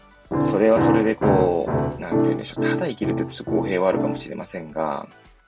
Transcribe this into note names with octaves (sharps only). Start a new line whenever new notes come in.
E1 E2 D3 C4
E1 E2 D3 C4
E1 D2 C3 A3
E1 D2 C3 A3
C3 E3 A3 D4 A4
C3 E3 A3 D4 A4
E2 C3 A3
E2 C3 A3
C2 C3 A3 D4